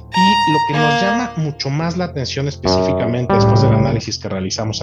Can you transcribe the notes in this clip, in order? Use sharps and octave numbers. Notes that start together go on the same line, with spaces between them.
A#5
A#3
F#2
C#2 A2 C#3 G3